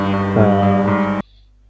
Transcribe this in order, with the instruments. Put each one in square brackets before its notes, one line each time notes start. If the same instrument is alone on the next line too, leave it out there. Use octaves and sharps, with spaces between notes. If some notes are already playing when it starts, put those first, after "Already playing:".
Already playing: [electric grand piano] G2 D#3 G3
G2
G3
G3
G#2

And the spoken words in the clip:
Eh,